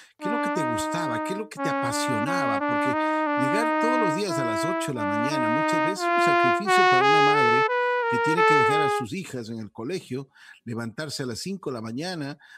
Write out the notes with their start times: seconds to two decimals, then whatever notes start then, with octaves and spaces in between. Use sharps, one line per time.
0.22 D4
0.56 D#4
1.58 C#4
1.91 D4
2.26 C#4
2.60 D4
2.93 D#4
3.27 D4
3.61 D#4
4.29 E4
4.97 D4
5.31 D#4
5.99 F4
6.67 F#4
7.01 G#4
7.34 A4
7.69 B4
8.03 A#4
8.37 A4
8.70 G#4